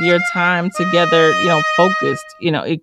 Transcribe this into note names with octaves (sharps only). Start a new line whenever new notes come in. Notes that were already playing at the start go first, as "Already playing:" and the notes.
Already playing: F5
D#5